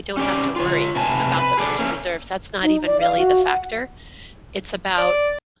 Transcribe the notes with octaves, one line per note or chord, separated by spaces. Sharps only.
C#4 G4 D5
F4 C#5
C3 B4 G#5 A5
B4
G#4 A4 D5
A3 A#3 C#4
D#4
D5
F5
F#4
F#5
D5